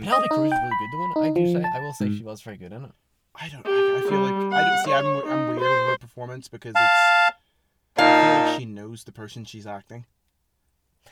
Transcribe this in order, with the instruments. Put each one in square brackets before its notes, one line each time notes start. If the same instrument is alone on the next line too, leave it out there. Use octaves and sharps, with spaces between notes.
[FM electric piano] D#5
D#4
G5
B5
D#4
F3
A5
G#2
[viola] G4
G3
F#5
C#5
D#4
C5
[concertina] F5 A5
[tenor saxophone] A#2 [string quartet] D#4 [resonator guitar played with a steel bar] F5 [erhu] A5